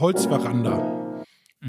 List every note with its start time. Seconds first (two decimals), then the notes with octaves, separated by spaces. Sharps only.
0.14 A#2 G3 A#3 C#4 F#4
0.65 C3 F3 A#3 D#4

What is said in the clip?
Holzveranda, mhm.